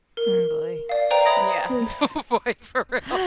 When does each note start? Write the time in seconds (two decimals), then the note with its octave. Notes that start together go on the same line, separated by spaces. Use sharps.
0.17 A#4
0.89 D5 F5
1.11 B4 C5 D5 F5 G5 A#5
1.26 C#5 E5 B5 D#6 A#6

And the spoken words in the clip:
Oh boy. Yeah. Hmm. oh boy, for real.